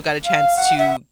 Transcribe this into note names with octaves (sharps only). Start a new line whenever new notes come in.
F5
F#5
E5